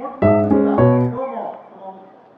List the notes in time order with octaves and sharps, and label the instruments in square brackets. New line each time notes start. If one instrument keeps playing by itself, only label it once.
[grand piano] G#2 E5
G#3 C#4
B2 C#5